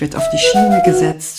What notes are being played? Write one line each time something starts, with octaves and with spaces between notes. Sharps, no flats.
E5
B4
F#5
F5
F#4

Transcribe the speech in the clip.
wird auf die Schiene gesetzt,